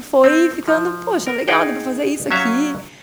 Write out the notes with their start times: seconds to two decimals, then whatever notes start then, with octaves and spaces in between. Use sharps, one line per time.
0.24 C4
0.68 F3
1.27 A#4
1.48 D#4 G#4 F#5 G5
2.31 F#3 C#4 E5 F5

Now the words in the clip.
foi ficando, poxa, legal, dá pra fazer isso aqui.